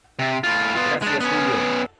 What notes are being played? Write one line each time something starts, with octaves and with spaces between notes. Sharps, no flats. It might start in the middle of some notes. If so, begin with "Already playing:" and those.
C3
A2 F4
B3 F4
G#3 D4
B3 C#4